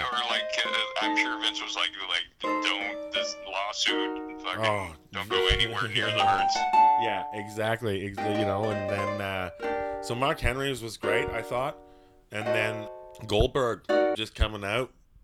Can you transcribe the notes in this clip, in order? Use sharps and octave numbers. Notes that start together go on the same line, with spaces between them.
D5 F#5
C5 D#5
C5
D#4 A4
D#4 A4 C5
D5
D5
D#4 F#4 A#4
F#4 A#4
C5 D#5
G5 A#5
G5 A#5
F#5 A5
D4 A4 F#5 A5
D4 G4 A#4 D#5 G5
D#5 G5
D5
C5 D#5
D5
C5
D5
D4 G4 A#4
D4 F#4 A#4 D5
F#5
F#4 A4 C5 D#5
D#4 F#4 A#4 D5 F#5